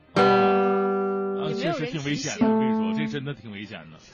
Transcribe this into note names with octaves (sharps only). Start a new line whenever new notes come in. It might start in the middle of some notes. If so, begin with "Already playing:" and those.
G3 B3
A3